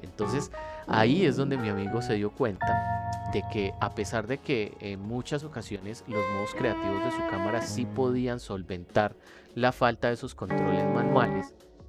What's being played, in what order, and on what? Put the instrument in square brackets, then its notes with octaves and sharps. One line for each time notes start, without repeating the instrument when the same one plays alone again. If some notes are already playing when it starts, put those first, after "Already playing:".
[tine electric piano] B1 F#4 G#4 A5 C#6 D6
D#5 A#5
C#3 F3 F#3 B3 D#4
A4 A#4 G5 A#5
B2 F#5
[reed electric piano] F2 A2 F5 A#5 A6
[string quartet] C5
E4
G#2
[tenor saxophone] D3 [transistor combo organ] G3 [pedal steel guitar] C#4